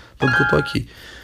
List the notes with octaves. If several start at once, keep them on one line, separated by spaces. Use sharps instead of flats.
G#5
F6
G6